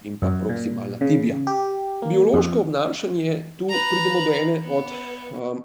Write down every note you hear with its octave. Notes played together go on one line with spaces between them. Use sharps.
F#2
A#2
C#3
G4
A#3
F2
B4 A#5
B3